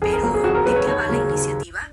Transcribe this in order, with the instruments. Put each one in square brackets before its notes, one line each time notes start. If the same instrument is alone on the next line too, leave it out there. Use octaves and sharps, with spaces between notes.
[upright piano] F2 G#4
A#4
C#3 F#3 A#3 A#4
G#4
F2 F#4
A#4
C#3 F#3 A#3 B4
C#5
D#2 C#5
C#3 F#3 A#3
D#2